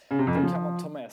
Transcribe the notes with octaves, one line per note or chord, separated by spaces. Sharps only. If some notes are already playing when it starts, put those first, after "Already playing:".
C#3
C3
F2
C#3
F3